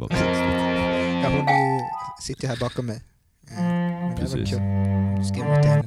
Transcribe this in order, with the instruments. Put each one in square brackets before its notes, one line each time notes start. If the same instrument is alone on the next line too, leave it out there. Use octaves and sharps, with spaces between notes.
[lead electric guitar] F3 C4 [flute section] G4 A#4 D#5
[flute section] A5
[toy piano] F5 G5 G#5
[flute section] B5 D#6
[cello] F3
G2
D3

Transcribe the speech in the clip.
vara konstigt. Ja, hon är ju, sitter här bakom mig. Eh, Men det var kul om du skrev något till henne